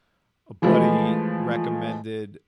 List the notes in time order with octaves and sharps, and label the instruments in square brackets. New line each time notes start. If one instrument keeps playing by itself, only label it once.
[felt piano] E3 F3 G#3 A3